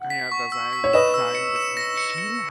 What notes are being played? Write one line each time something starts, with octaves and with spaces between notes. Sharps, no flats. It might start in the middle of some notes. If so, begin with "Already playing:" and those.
Already playing: F#5
B6
C#6
E6
B6
C#5
B4 D#5 E7
E6
C#7
E7
A#6
C#7
C#7